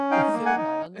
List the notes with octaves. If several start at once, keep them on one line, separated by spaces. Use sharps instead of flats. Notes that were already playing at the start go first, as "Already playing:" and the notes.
Already playing: C#4
D#4 F5 G5
A#3
F#5 G#5
D#4